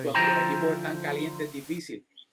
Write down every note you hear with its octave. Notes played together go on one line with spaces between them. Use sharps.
D3 F3 E4 C5 G5 A#5